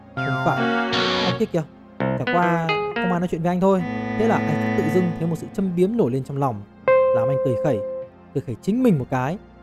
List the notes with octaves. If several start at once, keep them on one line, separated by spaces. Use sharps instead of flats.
C3 F5
A#3 C#4 F#4
B1 B2 C#5
C2
B3
E3
G#4
A#3
A2 B3
C5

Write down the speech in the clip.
không phải. Có kia kìa. Chẳng qua không ai nói chuyện với anh thôi. Thế là anh sẽ tự dưng thấy một sự châm biếm nổi lên trong lòng, Làm anh cười khẩy Cười khẩy chính mình một cái.